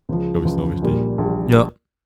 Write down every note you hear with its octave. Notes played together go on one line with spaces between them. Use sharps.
C#2 C#3 F3
C#2 C#3 F3
A#1 A#2 G3 A#3
A#1 A#2 G3 A#3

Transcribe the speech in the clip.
Das ist, glaube ich, sau wichtig. Ja.